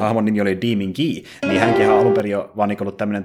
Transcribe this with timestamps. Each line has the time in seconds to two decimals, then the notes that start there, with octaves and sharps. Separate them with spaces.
1.43 C#4
1.49 E4
1.55 A#4
1.62 F4
1.68 G4